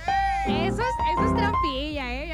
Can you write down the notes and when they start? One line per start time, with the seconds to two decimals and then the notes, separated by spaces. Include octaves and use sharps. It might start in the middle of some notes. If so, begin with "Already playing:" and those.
0.08 G5
0.45 A#2 G3 C4
0.81 A#5
0.99 A#5
1.17 F2 E3 G3 C4 C6
1.36 A#5
1.54 C6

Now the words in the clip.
Eso es, eso es trampilla, ¿eh?